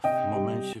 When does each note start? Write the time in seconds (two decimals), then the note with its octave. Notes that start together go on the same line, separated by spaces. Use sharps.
0.04 C3 D#5 G5
0.35 G3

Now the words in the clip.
w momencie,